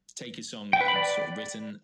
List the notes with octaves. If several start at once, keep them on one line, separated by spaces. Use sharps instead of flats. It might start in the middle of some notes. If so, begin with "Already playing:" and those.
G5
B4
B5
D5